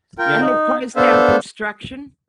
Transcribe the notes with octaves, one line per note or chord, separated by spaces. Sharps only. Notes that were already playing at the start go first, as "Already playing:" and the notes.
F4 A#4 G5
D#4
B3 D4 A4 C5 E5 F5